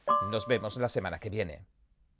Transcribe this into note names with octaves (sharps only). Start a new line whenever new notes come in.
D5 C6 D6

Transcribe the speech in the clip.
Nos vemos la semana que viene.